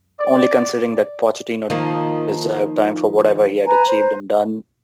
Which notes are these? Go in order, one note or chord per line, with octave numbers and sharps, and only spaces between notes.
D5
D#3 F3 A#3
B4 G#5 A#5
C5